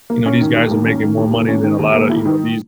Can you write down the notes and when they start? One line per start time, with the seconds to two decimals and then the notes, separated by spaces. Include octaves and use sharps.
0.10 A#3
0.26 C#4
0.41 D#3
0.56 D#2
0.71 A#3
0.86 C#4
1.02 D#3
1.17 D#2
1.33 A#3
1.48 C#4
1.64 D#3
1.79 D#2
1.94 A#3
2.10 E4
2.25 D#3